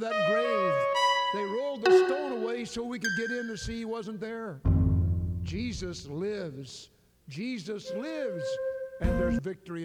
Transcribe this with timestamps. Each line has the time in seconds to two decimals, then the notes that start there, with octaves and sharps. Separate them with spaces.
0.10 D#5
0.43 C#5
0.95 B5
1.86 F#4
3.04 G6
4.65 G#1 F2
7.85 C5
9.04 A#3 C5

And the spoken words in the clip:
that grave. They rolled the stone away so we could get in to see he wasn't there. Jesus lives. Jesus lives. And there's victory